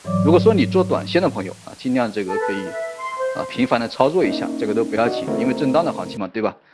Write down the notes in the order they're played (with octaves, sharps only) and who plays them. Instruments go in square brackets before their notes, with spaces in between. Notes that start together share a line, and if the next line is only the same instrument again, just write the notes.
[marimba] G#2 E3 F#3 C#5 D5 D6
[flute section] A4
B4
E5
C6
C5
[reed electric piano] A#3 C#4 D#4 E4
D4 F#4 D#5
C#3 A3 C4 E4 A#4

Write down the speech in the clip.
如果说你做短线的朋友啊，尽量这个可以啊频繁的操作一下，这个都不要紧，因为震荡的行情嘛，对吧？